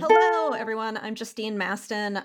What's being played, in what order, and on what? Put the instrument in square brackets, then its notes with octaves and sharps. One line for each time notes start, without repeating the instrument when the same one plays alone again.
[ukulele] A4